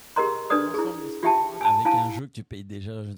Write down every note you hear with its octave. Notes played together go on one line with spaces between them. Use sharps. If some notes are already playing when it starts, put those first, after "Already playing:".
G4 G#4 A#4 D#5 A#5 C6
D4 A4 B4 D5 D#6
E4 G#4
F4 G4 E5 G5 A5
G#5 A5
E4 F5 G#5 A5